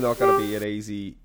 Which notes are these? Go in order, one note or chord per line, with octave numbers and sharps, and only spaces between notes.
G4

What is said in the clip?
not going to be an easy